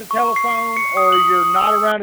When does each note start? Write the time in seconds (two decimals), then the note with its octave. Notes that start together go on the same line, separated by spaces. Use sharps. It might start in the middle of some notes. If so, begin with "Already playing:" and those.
0.11 C#6
0.36 C7
0.77 C#7
0.97 D#6
1.12 F#7
1.56 E6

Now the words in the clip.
a telephone or you're not around